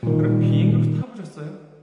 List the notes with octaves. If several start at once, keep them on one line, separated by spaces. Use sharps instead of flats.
A#2 D#3 G3